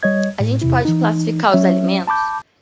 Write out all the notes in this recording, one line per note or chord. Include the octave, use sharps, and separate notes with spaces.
G3 C#5 D#5 G#6
A2
E2 C3 E4
E3 D#4
F#3 C#4 C#5 E5
A5 B5 D6 G6